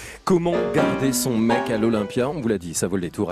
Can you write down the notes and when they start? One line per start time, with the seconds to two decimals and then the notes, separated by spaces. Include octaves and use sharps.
0.52 F#3 A#3 G#4 D5
0.77 F3 G3 C4 C#4 D#4
1.03 B2
1.50 C3 C#5 G5 G#5 A#5
1.96 B4